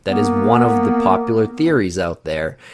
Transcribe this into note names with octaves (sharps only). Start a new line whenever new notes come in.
A#3 B3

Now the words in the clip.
That is one of the popular theories out there.